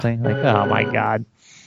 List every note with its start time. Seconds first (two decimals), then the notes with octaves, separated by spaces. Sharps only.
0.24 C3 C#4 G#4 F#6
0.64 B3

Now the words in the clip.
something. Like, oh my god.